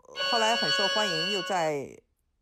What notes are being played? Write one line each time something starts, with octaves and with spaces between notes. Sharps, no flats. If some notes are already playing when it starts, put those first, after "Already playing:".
C#5 F#6